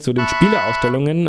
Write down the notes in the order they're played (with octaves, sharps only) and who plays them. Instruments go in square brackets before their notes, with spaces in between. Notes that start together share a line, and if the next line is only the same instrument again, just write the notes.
[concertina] E5 A5 B5 C#6 F#6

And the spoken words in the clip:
zu den Spieleausstellungen.